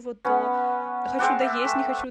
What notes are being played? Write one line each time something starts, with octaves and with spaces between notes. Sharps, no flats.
B3 C#4
G#3 C4 D5 F#5
E5
A3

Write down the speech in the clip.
вот то, хочу доесть, не хочу